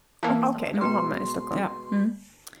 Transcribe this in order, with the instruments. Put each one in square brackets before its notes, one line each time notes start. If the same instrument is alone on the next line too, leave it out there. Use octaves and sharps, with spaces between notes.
[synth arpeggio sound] E3 A#3 [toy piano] A#4 F5 A5
[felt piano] B2 G#3 [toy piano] B4 G5 A#5 [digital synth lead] C6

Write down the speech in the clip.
Okej, de har med i Stockholm. Ja.